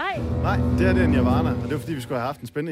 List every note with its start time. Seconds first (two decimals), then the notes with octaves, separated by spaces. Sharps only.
0.16 B1 E2 G2 A#2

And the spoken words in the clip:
Nej. Det her det er Nirvana, og det var fordi, vi skulle have haft en spændende